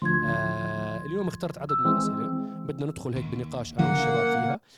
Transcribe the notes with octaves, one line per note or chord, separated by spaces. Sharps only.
D2 F3 C6 G#6
E6
E3 G#3 C4
D#2
C#3 E3 F3 A#3 F#5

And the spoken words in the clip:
آه اليوم اخترت عدد من الأسئلة بدنا ندخل هيك بنقاش أنا والشباب فيها.